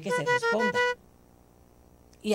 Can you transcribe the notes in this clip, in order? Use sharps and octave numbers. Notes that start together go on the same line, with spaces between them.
B4
B4
A#4
B4
B4